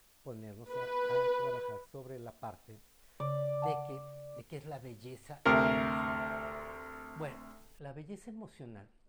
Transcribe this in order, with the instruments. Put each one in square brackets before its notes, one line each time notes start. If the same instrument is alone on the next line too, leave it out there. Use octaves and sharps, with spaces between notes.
[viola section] B4
[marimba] C#3 [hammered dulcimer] D5
[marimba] F#5 A5
[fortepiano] D2 C3 A#4